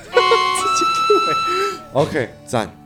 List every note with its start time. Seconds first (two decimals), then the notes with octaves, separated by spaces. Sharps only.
0.14 F#4 C6
0.63 E6